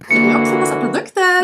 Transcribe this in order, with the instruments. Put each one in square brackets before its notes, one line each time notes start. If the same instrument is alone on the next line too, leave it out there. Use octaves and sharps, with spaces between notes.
[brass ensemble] D3 E3 F#4 [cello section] A#3 [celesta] C#7